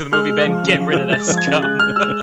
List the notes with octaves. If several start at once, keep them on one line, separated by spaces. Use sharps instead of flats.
G#3 F6
G#3
F3
C#3
F3
G#3
G#3 A6
F3
G#6
C#3
G#3 F#6
G#3 F6
G#3 E6